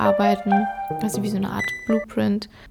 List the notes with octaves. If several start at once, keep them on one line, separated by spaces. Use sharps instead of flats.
D5
F5
G5
D#3
B2
B6
D5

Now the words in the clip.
arbeiten, also wie so eine Art Blueprint